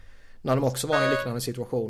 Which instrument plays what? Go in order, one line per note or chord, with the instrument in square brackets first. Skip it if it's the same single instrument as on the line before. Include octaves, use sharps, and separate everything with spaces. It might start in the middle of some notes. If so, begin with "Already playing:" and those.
[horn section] B4 C#5 [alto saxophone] D#5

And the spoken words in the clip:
När de också var i en liknande situation.